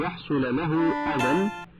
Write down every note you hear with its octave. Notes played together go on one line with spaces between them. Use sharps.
D4 B5
F4 A5